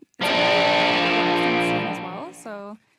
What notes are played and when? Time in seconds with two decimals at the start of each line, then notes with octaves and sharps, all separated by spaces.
0.22 F3 D4